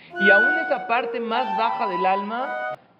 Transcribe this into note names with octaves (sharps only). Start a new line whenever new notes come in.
F4 F#6
F#5
A#4
G5 A5
B5
D#5 F#5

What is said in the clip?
Y aún esa parte más baja del alma